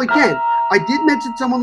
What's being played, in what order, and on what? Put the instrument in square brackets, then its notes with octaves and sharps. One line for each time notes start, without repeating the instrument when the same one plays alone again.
[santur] E5 A#5 [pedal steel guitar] F6